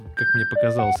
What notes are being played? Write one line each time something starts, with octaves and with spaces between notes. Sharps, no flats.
G6
D5
F#5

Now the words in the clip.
как мне показалось,